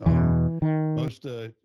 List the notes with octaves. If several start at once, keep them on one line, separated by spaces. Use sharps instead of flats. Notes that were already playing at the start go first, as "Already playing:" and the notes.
E2 B2 E3
D#3